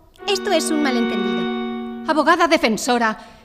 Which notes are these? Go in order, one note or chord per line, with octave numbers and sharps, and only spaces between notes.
A#3 F#4